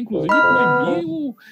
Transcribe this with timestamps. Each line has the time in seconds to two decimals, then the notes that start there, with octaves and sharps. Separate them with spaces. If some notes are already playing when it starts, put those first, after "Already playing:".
0.14 C2
0.29 D#4 B5 F6
0.43 F2
0.58 B3
0.86 F3